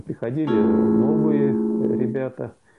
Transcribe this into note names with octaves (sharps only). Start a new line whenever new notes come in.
A3 C#4 E4 F4 G#4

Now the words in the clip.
Приходили новые ребята,